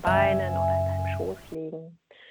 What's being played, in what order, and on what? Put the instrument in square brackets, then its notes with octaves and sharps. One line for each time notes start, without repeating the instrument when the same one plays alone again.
[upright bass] F#2 C#3 [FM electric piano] E5 G#5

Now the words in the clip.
Beinen oder in deinem Schoß liegen,